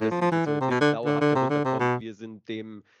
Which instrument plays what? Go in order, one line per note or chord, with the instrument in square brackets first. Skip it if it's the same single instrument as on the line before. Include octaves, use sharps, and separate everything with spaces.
[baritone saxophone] A2
F3
F3
E3
D3
C3
B2
D3
D3
D3
C3
D3
C3
B2